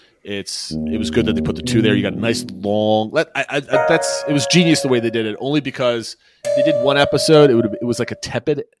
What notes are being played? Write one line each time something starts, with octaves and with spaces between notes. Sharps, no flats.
D#2
D#2
B2
E1
A#4 C#5 D#5 F5 F#5
D5 D#5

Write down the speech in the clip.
It's it was good that they put the two there. You got a nice long. Let I, I, I- that's it was genius the way they did it. Only because they did one episode, it would it was like a tepid